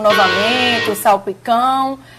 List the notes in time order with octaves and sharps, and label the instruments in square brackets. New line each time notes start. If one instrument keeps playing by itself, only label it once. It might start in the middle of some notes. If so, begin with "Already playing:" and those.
[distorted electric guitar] D#4 C5 [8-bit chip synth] G4 A4 A#4 [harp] C#6 F#6 C#7